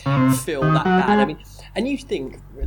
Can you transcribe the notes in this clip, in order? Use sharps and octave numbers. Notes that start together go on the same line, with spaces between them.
C#3
C3
D#3
F#3
G#3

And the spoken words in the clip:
feel that bad? I mean, and you think